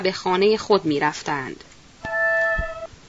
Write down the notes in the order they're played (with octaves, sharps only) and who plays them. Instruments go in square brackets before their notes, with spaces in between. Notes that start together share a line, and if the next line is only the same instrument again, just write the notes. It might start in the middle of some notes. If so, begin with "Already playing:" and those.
[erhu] E5 [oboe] A5